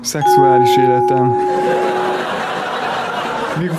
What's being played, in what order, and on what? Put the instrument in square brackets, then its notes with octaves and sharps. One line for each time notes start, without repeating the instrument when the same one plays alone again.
[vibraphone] F#4 G#5